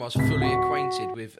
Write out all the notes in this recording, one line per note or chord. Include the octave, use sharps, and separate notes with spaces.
D1 B6
F#4 C#6